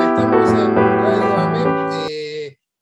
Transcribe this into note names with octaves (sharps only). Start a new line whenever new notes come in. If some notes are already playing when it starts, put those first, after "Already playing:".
Already playing: B3 E4 G4
A2
F#4 A4
A2
A2 G4 B4
G3
G4 B4
E3
C#4 G4 B4